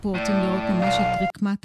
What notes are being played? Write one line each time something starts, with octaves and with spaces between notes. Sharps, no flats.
A2 D5
B1 F2 F5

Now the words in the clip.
פה רוצים לראות ממש את רקמת